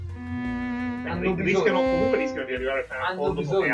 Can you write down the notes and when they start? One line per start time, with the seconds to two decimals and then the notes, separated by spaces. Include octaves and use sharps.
0.14 B3
1.68 C4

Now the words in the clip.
Mm, Beh, hanno ri- bisogno, rischiano, comunque rischiano di arrivare fino hanno fondo dopo bisogno